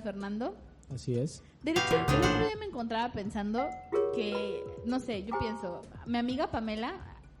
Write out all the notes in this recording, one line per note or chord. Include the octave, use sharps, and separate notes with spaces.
B2 G4 F5
A#2 E3
C#2 A2 C#3 D4 D#4
A1 A#2 F3 D4 C5 F#5
F#5
F4 G4 G#4 A#4 C#5
B4 B5
G4 C5 G#5 A#5 D6